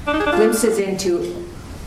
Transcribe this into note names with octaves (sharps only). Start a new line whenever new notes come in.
D4
D#4
G#4
D4
F4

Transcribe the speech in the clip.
glimpses into